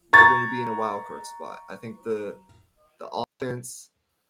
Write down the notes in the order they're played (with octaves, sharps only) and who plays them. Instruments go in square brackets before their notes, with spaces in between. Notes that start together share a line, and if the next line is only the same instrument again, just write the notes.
[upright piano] A#5 C#6 G#6 A6